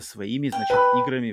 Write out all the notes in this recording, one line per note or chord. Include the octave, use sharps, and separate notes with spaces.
G5
B4 B5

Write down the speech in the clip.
своими, значит, играми